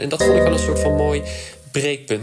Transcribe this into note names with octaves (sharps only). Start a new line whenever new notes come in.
D#2 G3 B4 C5 D#5 A#6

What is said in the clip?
En dat vond ik wel een soort van mooi breekpunt.